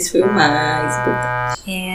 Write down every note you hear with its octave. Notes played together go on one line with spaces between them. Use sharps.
B2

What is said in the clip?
se foi o mais importante. É,